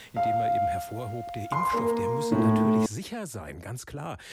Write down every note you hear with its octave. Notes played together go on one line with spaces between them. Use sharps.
F5
C6
A#3
A2